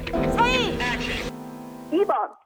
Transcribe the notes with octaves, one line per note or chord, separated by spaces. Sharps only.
D#3 G3 A3 B3 C4 E4